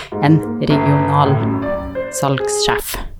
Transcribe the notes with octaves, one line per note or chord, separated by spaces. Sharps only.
G#2
A#3
G1
A2
F#2
D5
C5
G#4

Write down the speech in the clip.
en regional salgssjef,